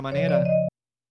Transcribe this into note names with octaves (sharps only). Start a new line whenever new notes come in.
F2 C#3 F3 C#5
D5
D#5